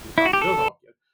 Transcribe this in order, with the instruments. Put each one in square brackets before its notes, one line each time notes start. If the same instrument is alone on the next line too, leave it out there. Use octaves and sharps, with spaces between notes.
[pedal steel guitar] E4
F#4
G4
A4